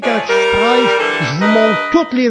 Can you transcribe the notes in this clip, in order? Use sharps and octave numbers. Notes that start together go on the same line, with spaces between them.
F3 G#3 A3 G#4 C#5 D5
G3 A#4
D3 E3 G3 A4
G2 A#4 B4 D#5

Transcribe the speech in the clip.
quand je prêche, je vous montre tous les